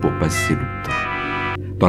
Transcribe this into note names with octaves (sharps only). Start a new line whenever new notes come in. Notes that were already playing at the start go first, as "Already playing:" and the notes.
Already playing: C4 F4
E5
G3 B3 E4 G4 D#5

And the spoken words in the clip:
pour passer le temps, dans